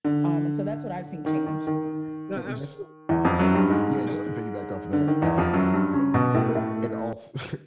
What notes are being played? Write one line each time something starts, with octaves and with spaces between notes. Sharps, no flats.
D3
D#3
D#3
D#3
E2 E3
F2 F3
F#2 F#3
G2 G3
G#2 G#3
D3
D#3
E2 E3
F2 F3
F#2 F#3
G2 G3
C#3 C#4
B2 B3
A2 A3
A#3
A2 A3